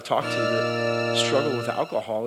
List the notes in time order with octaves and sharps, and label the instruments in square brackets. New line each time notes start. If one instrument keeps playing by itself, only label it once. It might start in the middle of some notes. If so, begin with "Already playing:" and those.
[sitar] F2 D4 D#4 [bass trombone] A#2 [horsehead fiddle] D5 [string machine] E6 F6